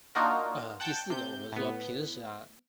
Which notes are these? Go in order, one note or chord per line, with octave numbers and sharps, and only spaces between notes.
A#3 D4 D#4 F4 F#4 A#4
F#5 G5 A5 G6
C3 G6
A2 B3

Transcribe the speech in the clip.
呃，第四个我们说平时啊，